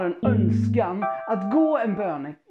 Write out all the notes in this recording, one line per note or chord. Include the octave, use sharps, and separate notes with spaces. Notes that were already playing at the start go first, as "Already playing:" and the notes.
G#2 G#3 A#3
E5 G5 D6